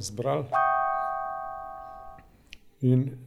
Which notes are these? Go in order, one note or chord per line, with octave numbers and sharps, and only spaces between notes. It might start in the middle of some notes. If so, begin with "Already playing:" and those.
E5 F#5 G5 C#6 D#6 G6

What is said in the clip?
zbrali in